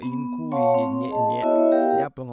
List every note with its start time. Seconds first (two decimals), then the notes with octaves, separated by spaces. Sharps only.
0.03 B3
0.52 C#5 F5 F#5 A5 C6 C#6
0.74 C4
1.08 G#4 D#5 A5
1.43 B3 E4 F#4 C#5 D#5 E5
1.72 G4 A#4 F5 G5